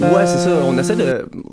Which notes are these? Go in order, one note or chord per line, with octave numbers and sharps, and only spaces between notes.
F3